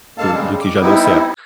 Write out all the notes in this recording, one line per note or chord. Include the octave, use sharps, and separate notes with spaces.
G2 G#3 A#3 A4 F5 A5
C#3 G3 G#3
D6
G3 B3 C4 D#4 E4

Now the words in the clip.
do, do, que já deu certo.